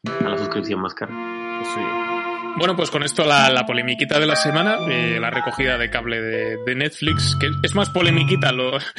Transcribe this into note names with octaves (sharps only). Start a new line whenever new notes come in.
E3 G4
E4
A#3 F4
A3 A5
C#5 D#5 G5 D6
E3
G#5 A#5 E6 F#6 G6 A#6
G#1 A6 A#6
B4
F#2 A2 C#3 E6
A#2 C#3 D#7